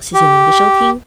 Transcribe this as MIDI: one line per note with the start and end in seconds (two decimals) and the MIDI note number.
0.14 0.90 67